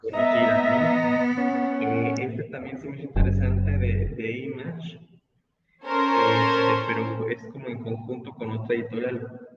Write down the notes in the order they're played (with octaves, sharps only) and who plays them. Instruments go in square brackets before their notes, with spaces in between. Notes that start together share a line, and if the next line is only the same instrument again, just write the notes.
[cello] B3 [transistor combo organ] D#5 A#5 [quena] E5
[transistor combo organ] C#4 [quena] F#5
[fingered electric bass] F#1
[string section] C#4 A4 A#4 C5